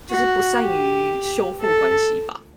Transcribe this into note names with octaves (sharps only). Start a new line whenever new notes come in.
F#4
G4
A4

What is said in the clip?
就是不善于修复关系吧。